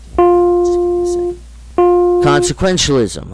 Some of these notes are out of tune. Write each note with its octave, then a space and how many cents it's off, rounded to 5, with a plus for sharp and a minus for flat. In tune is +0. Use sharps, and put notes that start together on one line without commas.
F4 +10
F4 +20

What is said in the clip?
damn it! Oh, just give me a second. Consequentialism.